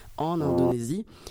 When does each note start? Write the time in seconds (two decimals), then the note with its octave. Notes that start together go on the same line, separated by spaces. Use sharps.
0.40 F2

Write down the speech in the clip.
en Indonésie.